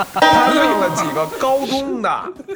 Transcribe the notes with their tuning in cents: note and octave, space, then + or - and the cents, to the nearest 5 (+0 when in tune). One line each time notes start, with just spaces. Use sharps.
D#4 +20 G5 +10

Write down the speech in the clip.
他弄了几个高中的，